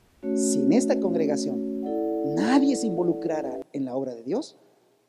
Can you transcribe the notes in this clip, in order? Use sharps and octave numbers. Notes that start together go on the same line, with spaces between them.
A3 C#4 F#4 C#5
E4 A4 D5 F#5
C#4 G4 B4 E5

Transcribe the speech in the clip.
si en esta congregación nadie se involucrara en la obra de Dios,